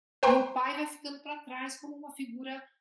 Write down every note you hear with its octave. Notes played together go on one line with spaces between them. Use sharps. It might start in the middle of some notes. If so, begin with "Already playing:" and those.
B4 C5 G5 A#5 C6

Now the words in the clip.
E o pai vai ficando para trás como uma figura